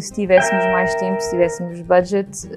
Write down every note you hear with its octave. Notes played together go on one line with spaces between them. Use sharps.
A#4 E5 G5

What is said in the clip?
se tivéssemos mais tempo, se tivéssemos budget,